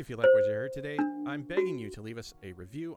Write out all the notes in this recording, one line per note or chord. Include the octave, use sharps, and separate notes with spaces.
C5
D4
F#4